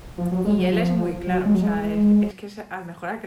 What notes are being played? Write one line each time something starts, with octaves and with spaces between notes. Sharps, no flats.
F3
F#3
G#3
F#3
F3
F#3
G#3
F#3
G#3
G#3